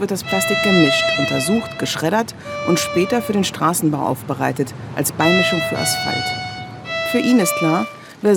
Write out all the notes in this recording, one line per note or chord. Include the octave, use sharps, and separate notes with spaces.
E5
D5
E5
F#5
E5
D5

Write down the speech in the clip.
wird das Plastik gemischt, untersucht, geschreddert und später für den Straßenbau aufbereitet, als Beimischung für Asphalt. Für ihn ist klar, Wer